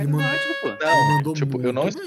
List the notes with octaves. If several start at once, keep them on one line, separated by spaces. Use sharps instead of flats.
C#5
A#5